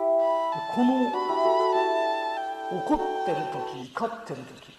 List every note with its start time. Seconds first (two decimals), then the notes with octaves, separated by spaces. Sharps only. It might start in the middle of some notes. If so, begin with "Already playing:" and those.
Already playing: E4 G4
0.21 B5
0.52 A5
1.13 D4 F#4 B5
1.28 E4 G4
1.44 F#4 A4
1.59 F#4 A4
1.75 E4 G4 A5
2.37 G5
2.98 F#4 A4 G5
3.29 A4 C#5
3.54 B4
3.60 A4 C#5